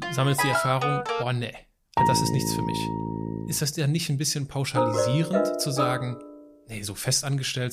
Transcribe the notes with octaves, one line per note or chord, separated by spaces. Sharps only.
F4
G#4 G#5 B5
E5 F6
B3
A#3 A4
A1 A#5
D4 A4 A#4 C5 A#5
F#4 A#4 C5 D5
D4 F4 A#4 B4 D#5 E5
D4 G#4 A4 D5 B5 E6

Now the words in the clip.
sammelst die Erfahrung, boah, nee, das ist nichts für mich. Ist das ja nicht ein bisschen pauschalisierend zu sagen, nee, so festangestellt